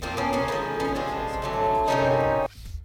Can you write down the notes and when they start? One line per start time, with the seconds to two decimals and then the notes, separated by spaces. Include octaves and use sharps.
0.02 A#2 F3 A#3 C4 D4
0.17 B3 C#4
0.33 B3 C#4
0.48 D3 F3 G#3 B3
0.80 B3 C#4
0.95 C3 F3 G#3 C4 D4
1.42 D3 F#3 A3
1.88 C3 D#3 G3 A#3 C#4 D#4